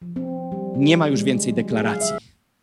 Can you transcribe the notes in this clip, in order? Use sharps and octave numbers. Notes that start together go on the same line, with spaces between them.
F3
C4
G3
G4
D3
G#3
F#3
G#4
F5
E5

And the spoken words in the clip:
nie ma już więcej deklaracji.